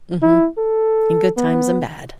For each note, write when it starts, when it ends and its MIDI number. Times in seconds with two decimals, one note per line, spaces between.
0.22 0.47 64
0.58 1.29 69
1.37 1.82 59